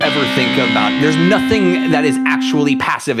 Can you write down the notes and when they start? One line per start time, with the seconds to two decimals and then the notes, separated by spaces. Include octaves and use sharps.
0.01 C4 D5